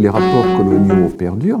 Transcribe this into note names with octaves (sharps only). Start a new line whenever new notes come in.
F#3 F#4
F#3
D#3
F#3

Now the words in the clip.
les rapports coloniaux perdurent,